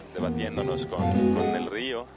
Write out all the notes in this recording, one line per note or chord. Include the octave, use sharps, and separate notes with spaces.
E2 G#2 A#3 B3
D2 C3 G4
F#2 A2 A3 B3 F5
G#3 B3 C#4 D#4 E4 F#4
G#4 A4 D#5 E5 F#5